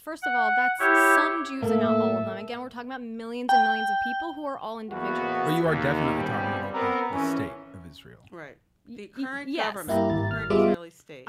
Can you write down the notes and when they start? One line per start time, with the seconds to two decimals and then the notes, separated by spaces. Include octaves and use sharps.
0.22 F#5
0.80 E4 G4 C#5
1.62 A2 A#3 A4 E5
3.49 G5
4.90 E2 A#3 B3 F#4
5.62 D#2
6.17 C#2 B2 G3 C4 G4
6.72 B3 C4 A#4
7.11 G#1 E3 C#4
9.87 G2 A#3 E4 G4 A#5
10.10 G#1 A6
10.31 F6
10.50 G3 G#3 B3 F4 E5 D6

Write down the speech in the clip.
First of all, that's some Jews and not all of them. Again, we're talking about millions and millions of people who are all individuals. But you are definitely talking about the, the state of Israel. Right. The y- current yes. government, the current Israeli state.